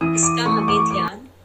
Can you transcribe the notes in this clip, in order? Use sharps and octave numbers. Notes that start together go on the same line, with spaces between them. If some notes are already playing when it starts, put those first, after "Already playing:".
E3 D#6
D6
A3 C#6
D6
D6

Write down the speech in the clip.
इसका हमें ध्यान